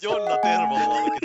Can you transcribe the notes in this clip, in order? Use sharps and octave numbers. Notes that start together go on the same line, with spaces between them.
G#4 D#5
F#5
A3 G#5
D#4 A4 G#5